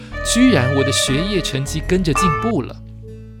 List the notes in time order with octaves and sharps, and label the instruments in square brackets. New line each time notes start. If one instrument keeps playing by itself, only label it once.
[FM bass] E1 [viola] D5 D#5
[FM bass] G2
[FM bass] E1 [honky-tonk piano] G#3
[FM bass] E1
[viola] A4 [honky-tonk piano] D6 E7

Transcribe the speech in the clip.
居然我的学业成绩跟着进步了。